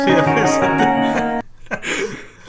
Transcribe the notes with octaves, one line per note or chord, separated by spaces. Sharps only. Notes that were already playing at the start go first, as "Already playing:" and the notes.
Already playing: C#4
D#3 D#4 G#4
D#3 F#4 A#4
C#4 D#4 G#4
C#4 F#4 A#4
A#3 F#5 A#5
D#3
A#3